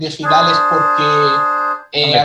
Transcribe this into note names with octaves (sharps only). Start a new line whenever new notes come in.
D4 G#4 C5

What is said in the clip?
digital es porque eh, a